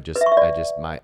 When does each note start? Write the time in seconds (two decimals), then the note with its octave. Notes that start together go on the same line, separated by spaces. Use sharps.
0.16 B4
0.21 E5
0.26 C#6
0.32 E5
0.37 D5